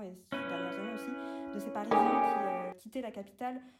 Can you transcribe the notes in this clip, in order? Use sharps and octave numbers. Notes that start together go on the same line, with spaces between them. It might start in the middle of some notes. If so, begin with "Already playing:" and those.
C#4 E4 B4
A#3 C#4 D#4 G4 G#4